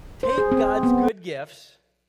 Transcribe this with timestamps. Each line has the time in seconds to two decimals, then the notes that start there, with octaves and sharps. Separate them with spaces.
0.23 C5
0.38 G#4
0.52 C4
0.83 B3